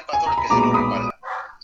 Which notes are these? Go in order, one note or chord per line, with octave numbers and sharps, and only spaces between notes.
G#5
A#5
B5
B1 A#2 G#3 B3 A#5 D6
B5 D#6